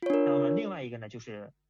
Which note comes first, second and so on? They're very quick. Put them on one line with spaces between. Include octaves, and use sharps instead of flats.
F4 C#5 D4 A#4